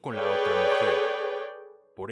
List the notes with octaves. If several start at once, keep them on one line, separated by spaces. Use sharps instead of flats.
G#4 A4 B4 C#5 D5 G5